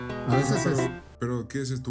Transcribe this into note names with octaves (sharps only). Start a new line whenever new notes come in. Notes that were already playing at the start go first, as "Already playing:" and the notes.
Already playing: B2
G#3
C#3 F4 G4
F3 E4 F#4
F3 E4 F#4